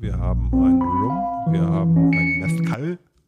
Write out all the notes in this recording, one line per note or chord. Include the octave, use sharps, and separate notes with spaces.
A#1
C4
B5
F5
E3
C#4
C#7
E3